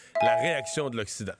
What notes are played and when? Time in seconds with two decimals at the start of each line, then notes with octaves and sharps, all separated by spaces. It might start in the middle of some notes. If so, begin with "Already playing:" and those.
0.15 E5
0.21 G#5
0.26 E5